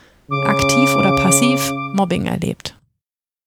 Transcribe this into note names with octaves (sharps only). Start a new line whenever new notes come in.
C#3 D6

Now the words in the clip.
aktiv oder passiv Mobbing erlebt?